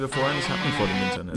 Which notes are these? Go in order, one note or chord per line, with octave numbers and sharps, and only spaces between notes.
D3
D3
F3
F#3
D3
C#3
B3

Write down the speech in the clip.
wir vorher nicht hatten vor dem Internet.